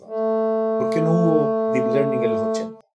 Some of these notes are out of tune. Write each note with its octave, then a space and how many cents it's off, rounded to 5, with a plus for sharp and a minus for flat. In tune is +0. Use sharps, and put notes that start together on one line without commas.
A3 +15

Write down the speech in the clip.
datos. ¿Por qué no hubo Deep Learning en los 80?